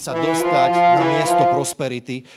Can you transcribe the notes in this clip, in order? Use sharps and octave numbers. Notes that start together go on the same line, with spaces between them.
E3 E4
F3 F4
F3 F4
E3 E4
F3 F4